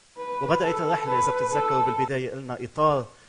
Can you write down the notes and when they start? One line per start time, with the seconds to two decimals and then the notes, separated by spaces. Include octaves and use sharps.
0.18 B4
0.63 A4
1.07 B4
1.52 A4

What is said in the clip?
وبدأت الرحلة إذا بتتذكروا بالبداية قلنا إطار